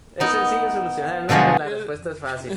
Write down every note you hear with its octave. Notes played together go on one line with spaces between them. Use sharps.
B3 D#4 A#4
B2 D3 F3 F#3 G#3